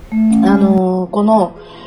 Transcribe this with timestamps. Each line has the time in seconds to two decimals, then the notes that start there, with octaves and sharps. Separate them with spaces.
0.12 A3
0.31 C#4
0.49 G#3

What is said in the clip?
あのー、この、